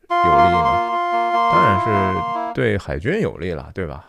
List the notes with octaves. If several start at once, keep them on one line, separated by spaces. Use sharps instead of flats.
F4 C6
A#3
C6
A#3
C6
F4
F4
A#3
A#3
F4
E4
A#3
A#3
E4